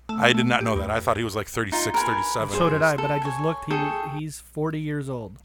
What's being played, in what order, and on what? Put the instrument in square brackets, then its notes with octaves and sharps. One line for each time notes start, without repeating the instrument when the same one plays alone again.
[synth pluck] A3
A3
G4
E2
[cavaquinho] D#4 F4
A#4 B4 G#5
G#4 C5 G#5
A4
C#5 G#5
G#4 A4 G5 C#6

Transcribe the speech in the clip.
I did not know that. I thought he was like 36, 37. So did least. I, but I just looked. He was he's 40 years old.